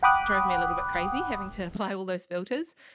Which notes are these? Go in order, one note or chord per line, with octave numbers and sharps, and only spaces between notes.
F#5 G5 B5 D6 D#6 F#6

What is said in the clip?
drove me a little bit crazy having to apply all those filters.